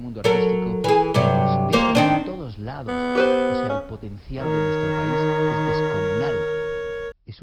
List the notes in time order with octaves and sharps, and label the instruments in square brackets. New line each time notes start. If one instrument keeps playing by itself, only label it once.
[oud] F#3 A4 A#4
E3 G#4
G2 C3 F#3
F2 A#3 C5
D#3 C4 D4
[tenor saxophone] B3
[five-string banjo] G4 B4 C5
[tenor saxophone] C#4
[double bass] D#3 [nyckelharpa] A#4 C#5